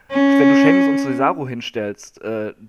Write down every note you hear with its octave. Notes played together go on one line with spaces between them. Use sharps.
C#4